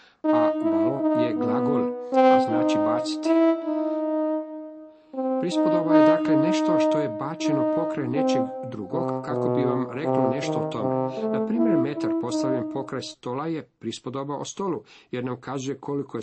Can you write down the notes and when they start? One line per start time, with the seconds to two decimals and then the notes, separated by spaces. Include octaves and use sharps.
0.25 D#4
0.62 E4
1.00 D#4
1.37 B3
2.13 C4
2.51 D#4
3.26 E4
3.64 D#4
5.14 C4
5.52 D#4
5.90 D#4
6.28 D#4
7.41 D#4
8.16 C4
8.91 C3
9.29 B2
10.04 C3
10.43 D#3
10.81 C3
11.17 A3
11.56 E4
11.93 E4
12.30 D#4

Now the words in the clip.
a balo je glagol, a znači baciti. Prispodoba je dakle nešto što je bačeno pokraj nečeg drugog kako bi vam reklo nešto o tome. Na primjer, metar postavljen pokraj stola je prispodoba o stolu, jer nam kazuje koliko je